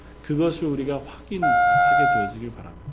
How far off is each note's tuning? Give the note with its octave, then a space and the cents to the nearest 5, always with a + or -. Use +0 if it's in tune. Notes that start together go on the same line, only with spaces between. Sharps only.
F5 +30